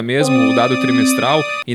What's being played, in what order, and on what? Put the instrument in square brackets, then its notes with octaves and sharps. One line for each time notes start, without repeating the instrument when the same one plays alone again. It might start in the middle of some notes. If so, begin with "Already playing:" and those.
[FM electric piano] C4 [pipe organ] D5 D#6